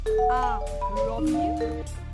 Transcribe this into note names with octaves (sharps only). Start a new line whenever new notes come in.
A4
F#5
G#5
D5
B5
C#5
D#4
F5
A#4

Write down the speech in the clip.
A. Robbie.